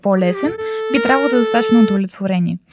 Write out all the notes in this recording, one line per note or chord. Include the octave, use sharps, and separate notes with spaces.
G4
G#4
G4
A4
A4
A#4
A4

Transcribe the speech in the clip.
по-лесен, би трябвало да е достатъчно удовлетворение.